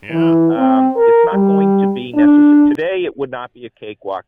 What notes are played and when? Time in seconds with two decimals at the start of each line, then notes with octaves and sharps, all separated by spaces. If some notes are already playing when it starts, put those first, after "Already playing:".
0.10 E3
0.57 C4
0.96 A#4
1.33 G3
2.15 D4